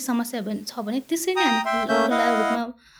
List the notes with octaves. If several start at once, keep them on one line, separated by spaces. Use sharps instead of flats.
G5 A#5 D#6
E5 G5 C6
A3 A#3 C#4 E5 G6
E4 D#5 F5 F#5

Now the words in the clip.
समस्या छ भने त्यसै नै हामी खुल्ला खुल्ला रूपमा